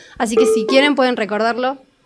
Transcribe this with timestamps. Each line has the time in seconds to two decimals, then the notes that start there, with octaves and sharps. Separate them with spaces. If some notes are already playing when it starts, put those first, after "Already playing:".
0.37 A4
0.69 G4